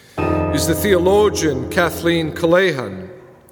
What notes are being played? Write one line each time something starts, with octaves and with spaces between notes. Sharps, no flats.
D#1 F2 D#4 A5 D#6 E7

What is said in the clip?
is the theologian Kathleen Cahalan